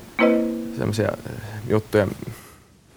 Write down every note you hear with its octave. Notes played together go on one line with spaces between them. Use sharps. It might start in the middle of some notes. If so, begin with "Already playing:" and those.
A#3 C4 E4 B4 C5 D#5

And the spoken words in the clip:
semmoisia eh, juttuja